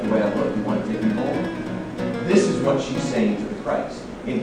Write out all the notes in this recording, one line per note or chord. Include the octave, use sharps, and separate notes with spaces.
B2 F#3 C#4
D#4
C#4
B2 F#3
B2 F#3
D#4
B2 F#3 E4
D#4
B3
C#4
A#2 F#3 E4
E4
D#4
A#2 F#3
A#2 F#3 B3
A#3
A#2 F#3 B3
C#3 E3
C#3 E3 C#4
C#4
F#4